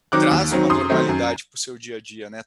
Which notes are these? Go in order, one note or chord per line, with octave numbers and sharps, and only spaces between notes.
D#3 F#3 C4 D#4 D6 F#6
D#2
D#3 F#3 C4 D#4
F#2 C6 D#6
D#3 F#3 A3 C4
F#2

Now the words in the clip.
traz uma normalidade para o seu dia a dia, né?